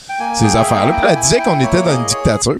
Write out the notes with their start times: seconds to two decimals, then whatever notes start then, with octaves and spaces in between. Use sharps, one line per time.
0.09 G5
0.19 A#3 G#5
0.43 G#4 G5
0.62 E5
0.67 A#3 G5
0.76 D#5
0.83 E5
0.91 E4 G5
1.15 E4 G#5
1.38 E4 G5
1.62 A#3 C#5
1.86 G#4 D#5
2.10 G#4 C#5